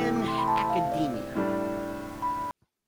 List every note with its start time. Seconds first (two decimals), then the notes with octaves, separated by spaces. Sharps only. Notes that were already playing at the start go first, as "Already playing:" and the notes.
Already playing: C3 E3 A3 G5
0.16 D6
0.28 C6
0.38 B5
0.48 A5
0.70 F5
0.92 D5
1.14 D5
1.35 A2 G3 D4
2.22 B5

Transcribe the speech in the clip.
in academia.